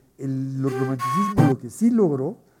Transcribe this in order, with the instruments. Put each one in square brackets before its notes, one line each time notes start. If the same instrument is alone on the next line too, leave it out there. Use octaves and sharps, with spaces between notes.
[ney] G4
C#6
[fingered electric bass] A#2 D3 B3 [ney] G5